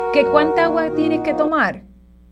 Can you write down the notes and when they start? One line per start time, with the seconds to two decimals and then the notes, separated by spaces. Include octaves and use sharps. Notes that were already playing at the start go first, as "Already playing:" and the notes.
Already playing: F#4 A#4
0.20 F#2
0.54 D#3 A#3
0.89 A#2 D#4 F#4
1.24 F3 A#3